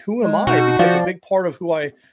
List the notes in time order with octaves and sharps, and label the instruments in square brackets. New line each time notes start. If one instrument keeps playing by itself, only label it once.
[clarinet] G#3
[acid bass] B2 [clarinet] D#4 [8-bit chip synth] F#4
[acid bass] F3 [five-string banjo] F4 [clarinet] D5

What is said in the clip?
Who am I? Because a big part of who I